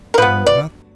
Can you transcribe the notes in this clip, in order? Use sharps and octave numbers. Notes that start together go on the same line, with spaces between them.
A#4
F3 B3 B4
D5